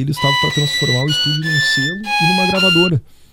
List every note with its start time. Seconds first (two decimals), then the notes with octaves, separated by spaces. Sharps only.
0.19 B5
0.53 B6
1.09 F#6
1.44 A6
2.07 G#5
2.57 F6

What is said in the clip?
eles estavam para transformar o estúdio num selo e numa gravadora.